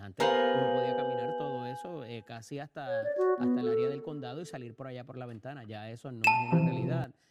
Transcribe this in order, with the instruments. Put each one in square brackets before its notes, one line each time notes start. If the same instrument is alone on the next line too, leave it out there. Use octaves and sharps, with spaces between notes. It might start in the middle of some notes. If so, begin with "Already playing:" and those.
[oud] B3 F5 [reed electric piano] G4 C5 [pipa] A#4 [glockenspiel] G#5 G6 F#7
[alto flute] C#5
D5
F#4
B3
A4
[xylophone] A5 E7
[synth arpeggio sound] C3 E3 F3